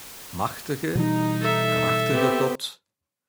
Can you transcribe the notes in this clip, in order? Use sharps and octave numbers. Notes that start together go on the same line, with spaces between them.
B2 E3 G3 D#4
A4 E5
B3 C4 G4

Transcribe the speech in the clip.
machtige, krachtige God,